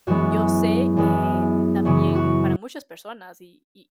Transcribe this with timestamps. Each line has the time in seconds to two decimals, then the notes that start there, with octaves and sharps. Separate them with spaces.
0.07 F#2 E3 G#3 B3 F#4
0.96 F#2 E3 G#3 B3
1.85 F#2 C#3 E3 F#4
2.15 F#4